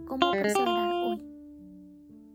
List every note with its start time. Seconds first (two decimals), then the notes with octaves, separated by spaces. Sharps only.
0.22 F4
0.33 G3
0.44 G#3
0.55 G4
0.66 F4